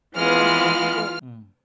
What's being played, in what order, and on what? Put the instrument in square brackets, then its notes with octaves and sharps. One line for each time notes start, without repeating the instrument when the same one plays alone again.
[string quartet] E3 G#3 B3 [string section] F4 F6